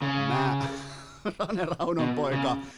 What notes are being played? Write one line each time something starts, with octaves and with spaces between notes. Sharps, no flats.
C#3
B2
C#3